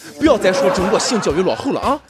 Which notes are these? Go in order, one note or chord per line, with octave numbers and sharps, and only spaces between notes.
A2
D3
G#3
B2
C#4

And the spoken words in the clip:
不要再说中国性教育落后了啊！